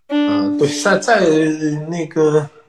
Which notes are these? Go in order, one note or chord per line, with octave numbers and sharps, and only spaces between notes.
D4